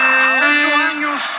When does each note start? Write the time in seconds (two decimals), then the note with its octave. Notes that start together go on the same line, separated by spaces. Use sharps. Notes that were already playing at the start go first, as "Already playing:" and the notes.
Already playing: C4 E7
0.41 D4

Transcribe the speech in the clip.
A ocho años